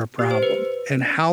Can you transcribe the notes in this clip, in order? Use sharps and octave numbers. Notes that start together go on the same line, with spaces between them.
G4
C5
B4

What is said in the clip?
a problem. And how